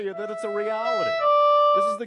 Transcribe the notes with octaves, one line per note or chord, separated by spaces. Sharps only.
E5
E5
D5